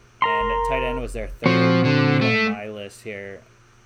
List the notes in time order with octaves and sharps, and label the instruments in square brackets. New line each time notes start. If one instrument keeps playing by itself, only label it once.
[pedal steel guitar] A#4 A#5 C6
[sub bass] F1
[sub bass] A#2 [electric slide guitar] F3 [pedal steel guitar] C4 F#4
[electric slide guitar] D3
A3